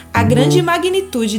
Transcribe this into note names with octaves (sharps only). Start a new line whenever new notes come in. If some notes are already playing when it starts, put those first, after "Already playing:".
G2
D3
D3